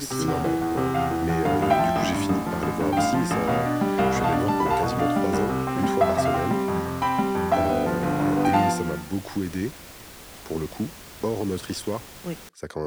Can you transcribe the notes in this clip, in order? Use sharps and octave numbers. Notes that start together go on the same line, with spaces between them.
C3
E2
E3
E2
C3
E2 F5
E3
E2
G2 F5
A1 F5
E5 G5
F3
A1
G2
A1
F3
A1
G2
G5
A1 F5
F3
A1
B2 F5
D4
G3
C2 F5
B2
F5 A5
D4
G3 A5
B5
C2 F5 A5
B2
D4 F5
G3
C2
C3
C4
G3
F2 E5
C3 E5
F5
C4
G3
F2
C3
C4 G5 B5
G3
F2
G2 E5 G5
B3
F3
G1
G2
B3
G5
F3 F5 A5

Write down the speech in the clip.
de psy. c'est normal, voilà. Mais du coup, j'ai fini par aller voir un psy. Et ça, je suis allé le voir pendant quasiment trois ans, une fois par semaine. Ouais. Euh, et ça m'a beaucoup aidé, pour le coup. Hors notre histoire, Oui. ça